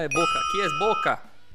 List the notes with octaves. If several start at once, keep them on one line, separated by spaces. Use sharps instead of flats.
D#6 E6 D#7